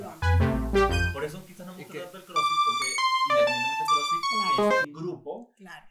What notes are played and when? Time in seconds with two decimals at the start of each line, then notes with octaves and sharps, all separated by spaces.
0.22 F2 B4 G#5
0.40 C3 A3
0.52 A1
0.73 G3 G4
0.89 F2 G6 D#7
2.36 D6
2.82 C#7
2.98 C6
3.30 D5
3.47 A5
3.88 D6
4.23 C#6
4.58 G#3
4.70 C5